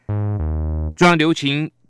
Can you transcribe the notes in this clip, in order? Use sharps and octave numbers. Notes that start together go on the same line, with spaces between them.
G#2
D#2